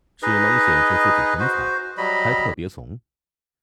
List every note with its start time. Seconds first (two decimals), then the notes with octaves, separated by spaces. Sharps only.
0.23 D#4 G#4 B4 D#5
1.40 F#4 C5
1.98 F#3 G3 D#5 B5